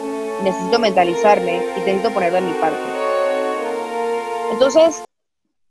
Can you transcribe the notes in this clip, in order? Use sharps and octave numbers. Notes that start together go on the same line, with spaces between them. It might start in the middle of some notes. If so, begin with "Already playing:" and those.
Already playing: A3 C#4 A4
C4 F4 A4 A#4
A#4
C4 D#4 F#4 A4
C#5
A#3 F4 A4 A#4